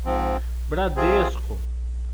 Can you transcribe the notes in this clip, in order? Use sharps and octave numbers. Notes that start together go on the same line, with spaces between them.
G#2 F3 C4
C3 F3 C4 F4 G#4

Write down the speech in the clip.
Bradesco,